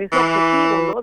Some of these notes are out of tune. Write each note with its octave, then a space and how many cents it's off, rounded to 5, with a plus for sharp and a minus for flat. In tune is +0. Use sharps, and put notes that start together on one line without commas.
E3 +0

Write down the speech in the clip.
ese objetivo, ¿no?